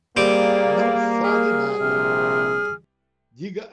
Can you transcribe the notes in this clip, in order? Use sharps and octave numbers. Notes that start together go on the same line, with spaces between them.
G3 A#3 C4 G#4 D5 D6
G#4 F6
A#1 C3 F6